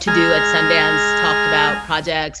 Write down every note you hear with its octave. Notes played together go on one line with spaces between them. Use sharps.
G#3 G#5 A#5 F6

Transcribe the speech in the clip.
to do at Sundance, talked about projects